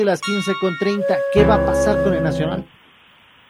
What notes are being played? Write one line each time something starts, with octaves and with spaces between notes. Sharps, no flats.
C#6 F6 A#6
C#5
C#2 E3 C4